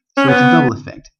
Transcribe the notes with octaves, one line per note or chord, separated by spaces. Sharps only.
C#4
B3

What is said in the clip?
So it's a double effect.